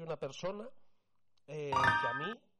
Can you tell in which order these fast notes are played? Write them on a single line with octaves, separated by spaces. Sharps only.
A#5 D6 D#6 A6 G6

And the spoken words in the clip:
una persona eh, que a mí,